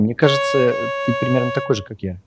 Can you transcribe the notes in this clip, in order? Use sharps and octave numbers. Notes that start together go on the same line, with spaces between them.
C#5
C#5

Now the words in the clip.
Мне кажется, ты примерно такой же, как я.